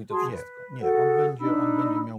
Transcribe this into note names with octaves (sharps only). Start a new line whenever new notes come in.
F#4 G#4 A5 C6
B4
F#4 G#4 A4 F#5
D4 D#4 B5 E6